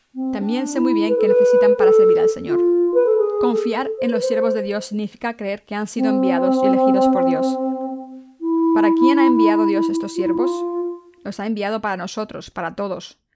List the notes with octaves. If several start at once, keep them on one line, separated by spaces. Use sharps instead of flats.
C4
D4
E4
B4
A4
B4
A4
F4
B4
A4
G#4
A4
C5
B4
C5
C4
E4
F4
E4
F4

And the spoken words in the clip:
También sé muy bien qué necesitan para servir al Señor. Confiar en los siervos de Dios significa creer que han sido enviados y elegidos por Dios. ¿Para quién ha enviado Dios estos siervos? Los ha enviado para nosotros, para todos,